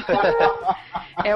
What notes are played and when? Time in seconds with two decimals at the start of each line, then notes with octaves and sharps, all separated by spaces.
0.11 C5
0.16 G#5
0.21 G#4
0.26 A#4